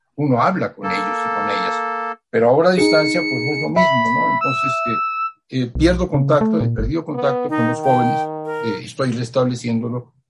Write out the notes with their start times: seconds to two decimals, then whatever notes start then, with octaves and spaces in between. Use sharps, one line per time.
0.83 A#3 A4
2.77 D#4 G#4 C#7
3.76 E5 B5
4.41 E6
5.75 B1
6.14 C#3
6.41 A3
6.61 A#2
6.78 G1
7.14 B3
7.49 D#3 D#4
7.84 G5
8.45 A#4